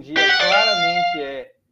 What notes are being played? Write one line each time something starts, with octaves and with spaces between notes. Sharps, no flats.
G4
F#5
D5
F5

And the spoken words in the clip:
dia claramente é,